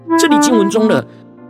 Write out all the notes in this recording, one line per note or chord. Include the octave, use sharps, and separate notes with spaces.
E4
D4
E4
A#3